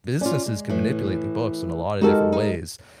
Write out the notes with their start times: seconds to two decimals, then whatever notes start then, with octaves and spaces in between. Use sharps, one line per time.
0.21 C#4 F4 D5
0.46 G#3
0.69 A2 E3
2.01 G#3 D#4 F#4 G4 A4 A#4
2.32 D#4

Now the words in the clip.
businesses can manipulate their books in a lot of different ways.